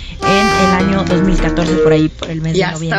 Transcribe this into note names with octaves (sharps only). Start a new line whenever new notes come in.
F2 G4
F2
E3
D#2
D#2
D#3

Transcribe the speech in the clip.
en el año 2014 por ahí por el mes Y de hasta noviembre.